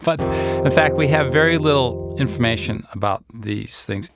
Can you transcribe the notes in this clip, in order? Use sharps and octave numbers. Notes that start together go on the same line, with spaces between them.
F2 C3 D#3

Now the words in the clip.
But in fact, we have very little information about these things.